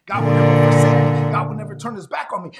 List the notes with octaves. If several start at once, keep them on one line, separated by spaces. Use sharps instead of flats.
A#2 D3